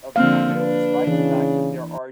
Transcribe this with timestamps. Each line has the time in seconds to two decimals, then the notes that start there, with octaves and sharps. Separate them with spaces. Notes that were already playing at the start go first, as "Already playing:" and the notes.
0.16 D3 F3 A#3 C4 F5
0.57 D4 B4
1.07 C#3 E3